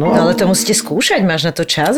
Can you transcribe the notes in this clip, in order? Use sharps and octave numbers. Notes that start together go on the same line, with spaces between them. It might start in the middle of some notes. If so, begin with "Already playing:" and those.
A3 A#3 D#4 F#4 A#4 B4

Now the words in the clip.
No, No, a ale to musíte skúšať, máš na to čas?